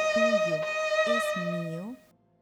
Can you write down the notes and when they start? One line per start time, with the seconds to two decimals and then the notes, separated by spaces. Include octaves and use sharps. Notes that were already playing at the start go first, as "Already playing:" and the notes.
Already playing: D#5
0.63 D#5